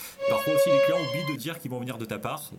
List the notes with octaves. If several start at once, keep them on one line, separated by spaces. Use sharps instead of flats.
C#5
C#5
C6